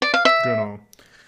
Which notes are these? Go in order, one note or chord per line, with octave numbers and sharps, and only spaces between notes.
D5
F5
E5